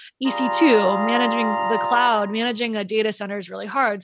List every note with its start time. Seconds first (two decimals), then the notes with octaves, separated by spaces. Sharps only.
0.25 G3 F4 G#4 A#5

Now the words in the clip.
EC2, managing the cloud, managing a data center is really hard.